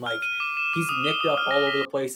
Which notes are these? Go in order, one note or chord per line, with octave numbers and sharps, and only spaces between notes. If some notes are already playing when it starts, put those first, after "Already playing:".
F6
D#7
D6
E7
D6
D#6
G7
D#6
F6
A#6
B6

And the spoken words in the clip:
Like he's nicked up all over the place.